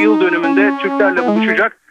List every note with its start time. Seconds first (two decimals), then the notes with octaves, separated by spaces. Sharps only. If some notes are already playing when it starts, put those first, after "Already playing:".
Already playing: D#4
0.43 C#4
1.17 B3
1.28 G#3
1.36 A3